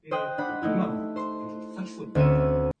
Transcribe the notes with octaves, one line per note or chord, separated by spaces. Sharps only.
C5 D#5 G5 F#6
D4 F#5 B5
A3 D#4 E4 G4
C5 C6
D2 C4 C#4 E5 C#7 D#7